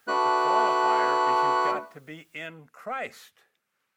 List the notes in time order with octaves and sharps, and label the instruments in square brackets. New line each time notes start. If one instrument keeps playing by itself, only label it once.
[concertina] A3 D4 F#4 B4 F#6